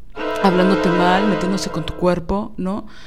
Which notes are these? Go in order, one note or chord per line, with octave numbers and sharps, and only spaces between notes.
D#4 A4 B4 C5 E5 F5